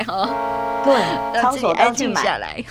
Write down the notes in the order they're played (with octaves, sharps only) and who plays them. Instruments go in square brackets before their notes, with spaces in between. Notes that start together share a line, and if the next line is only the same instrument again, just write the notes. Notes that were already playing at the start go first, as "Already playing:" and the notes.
[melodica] A3 A#3 C#4 A#4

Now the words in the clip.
哈，对， 让自己安静下来。